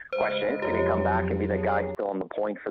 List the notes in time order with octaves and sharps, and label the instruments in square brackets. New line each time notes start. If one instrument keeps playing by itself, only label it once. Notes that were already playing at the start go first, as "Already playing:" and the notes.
[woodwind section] G2 C#3 G#3 [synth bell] C5
[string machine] F2 F#3 [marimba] F4 C#5 A#5 [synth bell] G4
[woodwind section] A#3 D4 G#4 [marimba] C#5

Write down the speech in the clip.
Question is, can he come back and be the guy still on the point for